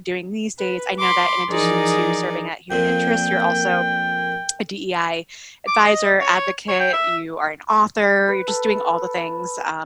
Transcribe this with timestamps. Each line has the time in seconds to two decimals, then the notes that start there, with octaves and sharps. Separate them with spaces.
0.59 B4
0.99 B5 C6 D6
1.49 E3 F3 D#4 G#4 A#4 D5
2.71 F2 A#2 G5
5.67 D6
5.83 D#5
6.21 C#5
6.68 C#5
6.80 G5
6.93 E5
8.28 B4
8.48 A4